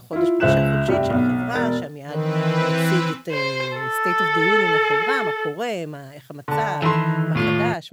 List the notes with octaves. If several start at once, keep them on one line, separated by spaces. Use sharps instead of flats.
E4 F4
C#2 C5 E5 F#6 E7
F1 G2 G4 E5
B1
E1 A#4 A6
D#3 E3 C4 B4
C5
A4
D3 A5
D#3 E3 A4 B5 C6
D#2 A2 F4